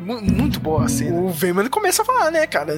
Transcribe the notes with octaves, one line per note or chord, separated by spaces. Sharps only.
C#2 B2 F#3 A#3
B2 A#3 C#4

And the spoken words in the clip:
M muito boa a cena. O Veman começa a falar, né, cara?